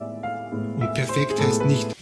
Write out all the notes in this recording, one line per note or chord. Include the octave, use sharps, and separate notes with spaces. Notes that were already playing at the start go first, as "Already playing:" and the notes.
Already playing: A2 G#3 B3 D5 E5
F5
A2 G#3 B3
E5
C5
G#4
A2 G#3 B3 A4
B4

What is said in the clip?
Und perfekt heißt nicht